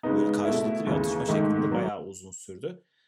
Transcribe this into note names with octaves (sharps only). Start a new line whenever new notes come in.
C#3 G#3 B3 D#4
B2 A3 E4
D#2 C#3 E3 B3
G#2 D#3 A3 D#4
F#3 B3